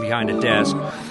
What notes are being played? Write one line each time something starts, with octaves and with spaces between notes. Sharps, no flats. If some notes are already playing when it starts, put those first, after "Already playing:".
Already playing: D5 D6
A3 E4 G4
D6
D3 G3 C#4 C#5 C#6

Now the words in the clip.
behind a desk.